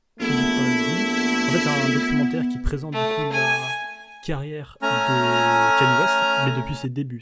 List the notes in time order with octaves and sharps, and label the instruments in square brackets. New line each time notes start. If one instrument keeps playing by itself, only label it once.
[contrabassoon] A#1 [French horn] A3 [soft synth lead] B3 [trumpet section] E4
[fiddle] A3
G#5
[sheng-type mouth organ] A3 C#4 G#5 A#5 F6